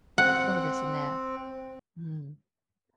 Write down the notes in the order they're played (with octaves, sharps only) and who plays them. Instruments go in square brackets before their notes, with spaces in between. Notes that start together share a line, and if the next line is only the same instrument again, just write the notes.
[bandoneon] C4 [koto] F#5